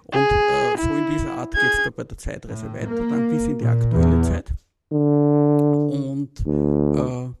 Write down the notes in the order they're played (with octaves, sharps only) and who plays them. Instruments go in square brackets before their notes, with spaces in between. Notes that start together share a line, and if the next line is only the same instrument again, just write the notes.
[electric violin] G#4
E4
G#4 G#6
[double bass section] A2
A#3
A#2
E2
[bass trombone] D3
D2